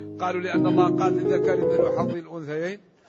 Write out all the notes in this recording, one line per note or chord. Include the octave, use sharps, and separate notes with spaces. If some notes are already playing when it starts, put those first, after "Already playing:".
Already playing: G#2 D#3
C3 D#3 F#3 D#4
F4
F#4
G#4
A4
B4
C5
B2 F#3 A3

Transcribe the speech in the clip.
قالوا لأن الله قال للذكر مثل حظ الأنثيين